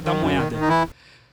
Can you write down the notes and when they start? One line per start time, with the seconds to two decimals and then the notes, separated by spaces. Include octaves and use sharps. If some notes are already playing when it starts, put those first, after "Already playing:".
0.05 D#3
0.21 F#2
0.37 D#3
0.52 D#3
0.61 D#4
0.68 E3 E4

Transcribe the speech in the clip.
da moeda.